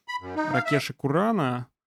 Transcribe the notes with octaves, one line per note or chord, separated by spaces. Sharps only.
B5
F#2
D#4
F5
E5